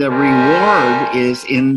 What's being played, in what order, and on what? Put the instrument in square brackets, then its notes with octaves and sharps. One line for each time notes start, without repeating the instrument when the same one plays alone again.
[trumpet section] G3 A3 A#4 C5 G#5